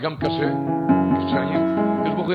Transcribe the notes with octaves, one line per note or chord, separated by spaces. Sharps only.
E3
C#3
E3
F#2
F#2
F#2
E4
G#3
G#3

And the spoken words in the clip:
גם קשה, קשיים, הקדוש ברוך הוא